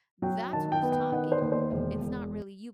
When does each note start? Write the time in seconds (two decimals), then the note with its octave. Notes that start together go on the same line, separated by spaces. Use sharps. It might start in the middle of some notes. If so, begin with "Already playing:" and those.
0.22 F#3 G5
0.53 D#3 A5
0.72 G5
0.83 B3
0.92 G5
1.12 D#3 F#5
1.32 C5
1.42 D#2
1.52 C5
1.72 E1
2.01 E1